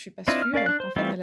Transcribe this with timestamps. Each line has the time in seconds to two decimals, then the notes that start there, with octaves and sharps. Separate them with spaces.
0.28 C4 D4 E4 F4 D#5
0.42 F6
0.54 C#4 A#4 D5 F5
0.66 D4 F#6
0.80 C5
0.96 E3 G3 A3 C4 F4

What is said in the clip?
suis pas sûre, alors qu'en fait, elle